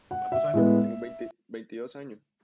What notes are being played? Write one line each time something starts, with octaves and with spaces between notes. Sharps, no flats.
F#5
E5
A2 G#3 B3